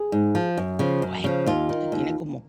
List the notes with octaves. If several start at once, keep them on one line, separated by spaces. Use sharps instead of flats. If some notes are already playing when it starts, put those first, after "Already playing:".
Already playing: G#4
G#2
F3
F#2
C#3 F3
F#2
C#3 F3
D#2 F4
D#3
D#2